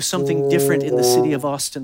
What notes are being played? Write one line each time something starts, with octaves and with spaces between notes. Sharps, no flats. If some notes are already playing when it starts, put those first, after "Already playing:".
C#3
B2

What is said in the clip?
something different in the city of Austin